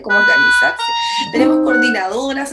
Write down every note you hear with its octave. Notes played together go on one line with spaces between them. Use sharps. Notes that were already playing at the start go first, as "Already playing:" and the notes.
B4
A#5
C4 D#4
F#5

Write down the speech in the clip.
cómo organizarse. Tenemos coordinadoras,